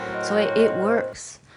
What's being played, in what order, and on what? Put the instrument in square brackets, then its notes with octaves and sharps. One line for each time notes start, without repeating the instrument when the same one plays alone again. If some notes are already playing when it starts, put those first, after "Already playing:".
Already playing: [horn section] A2 F#3 C4 F#4 A#4
[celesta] D#5
C#5
D#5
C5